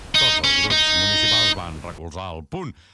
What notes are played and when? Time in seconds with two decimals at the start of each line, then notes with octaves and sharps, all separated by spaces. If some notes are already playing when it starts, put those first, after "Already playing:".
0.15 D#4
0.44 C#4
0.71 D#4